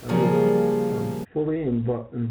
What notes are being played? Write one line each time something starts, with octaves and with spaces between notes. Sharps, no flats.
C#3 F3 G3 A#3 G#4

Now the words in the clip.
I was um, fully involved.